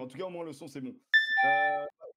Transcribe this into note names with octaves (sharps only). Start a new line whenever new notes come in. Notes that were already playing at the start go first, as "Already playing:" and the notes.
A6
G5